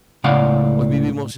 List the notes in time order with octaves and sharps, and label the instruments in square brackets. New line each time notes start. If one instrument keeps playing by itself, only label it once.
[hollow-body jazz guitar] C#2 A2 C#3 D5 F5 F#5